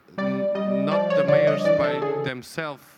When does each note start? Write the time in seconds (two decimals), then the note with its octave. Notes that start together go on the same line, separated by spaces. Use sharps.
0.18 G3 D5
0.55 G3 D#5
0.91 F3 D5
1.10 C#5
1.28 D3 D5
1.47 D#5
1.65 E3 D5
1.84 A4
2.02 C#3 G#4